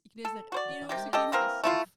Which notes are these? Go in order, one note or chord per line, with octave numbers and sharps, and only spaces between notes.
A4
F#4 C5 D5
C3 D#3 G4
G4 A4 D#5
E3 A#3 C4 A#4
A3 E4 F4